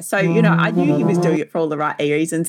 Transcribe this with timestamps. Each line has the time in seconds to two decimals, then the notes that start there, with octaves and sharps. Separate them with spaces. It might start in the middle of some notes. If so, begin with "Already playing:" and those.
0.18 E3
0.73 F3
0.86 D3
1.00 E3
1.14 F3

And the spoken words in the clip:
So, you know, I knew he was doing it for all the right reasons.